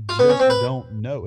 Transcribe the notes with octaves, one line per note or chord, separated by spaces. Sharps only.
F4
B3
C#4
C4
B4